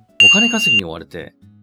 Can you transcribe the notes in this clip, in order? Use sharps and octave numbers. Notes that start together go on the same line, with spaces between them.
F7